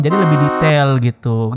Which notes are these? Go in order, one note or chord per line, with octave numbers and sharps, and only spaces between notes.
C4 D#4 F#4 C6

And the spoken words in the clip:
Jadi lebih detail gitu.